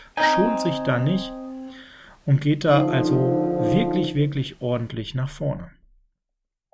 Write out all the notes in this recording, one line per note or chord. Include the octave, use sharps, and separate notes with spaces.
C4 D#4 G#5
C#2 D3 F3 D#4 C5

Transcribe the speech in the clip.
schont sich da nicht und geht da also wirklich, wirklich ordentlich nach vorne.